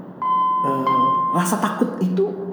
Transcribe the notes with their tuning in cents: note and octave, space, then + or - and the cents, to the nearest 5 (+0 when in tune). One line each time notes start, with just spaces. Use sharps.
C6 -40
C6 +5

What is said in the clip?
eh, rasa takut itu